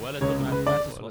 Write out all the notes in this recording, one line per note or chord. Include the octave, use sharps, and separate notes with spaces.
C#2 C#3 G#3 C#5
B4
D5